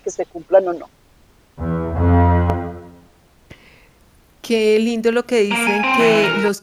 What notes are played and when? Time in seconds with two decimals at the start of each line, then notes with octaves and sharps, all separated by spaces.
1.59 E2
1.95 F2
5.51 A#3
5.67 G#5
5.84 C4
5.99 E3
6.24 A#4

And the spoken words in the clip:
que se cumplan o no. Qué lindo lo que dicen que los